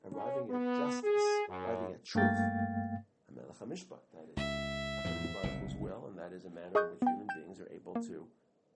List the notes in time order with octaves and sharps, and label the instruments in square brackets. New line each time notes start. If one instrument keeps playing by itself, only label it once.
[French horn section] C#4
B3
G#4
F#2
[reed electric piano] G2 A3 A#3 F5 G5 A6
[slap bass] C#2 [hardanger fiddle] E5
[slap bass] E2 G#2 F3
F#1 C2 A#2
[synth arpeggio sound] G#4 D#5 C#6 D#6 F#6 G6
B3 G5
G5 G6 E7
A#3